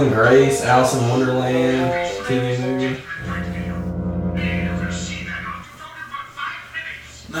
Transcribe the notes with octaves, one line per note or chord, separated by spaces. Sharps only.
A2
A#3
G#2
F2
E3
F3
G2
B3
F#3
B1 F2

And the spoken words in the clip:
and Grace, Alice in Wonderland TV movie. Now